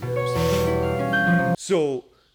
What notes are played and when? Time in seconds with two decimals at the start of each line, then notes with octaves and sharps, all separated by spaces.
0.02 B2
0.16 C#5
0.35 E2
0.52 G3
0.67 E4
0.83 F5
0.99 C#4
1.13 G6
1.27 F3
1.39 C3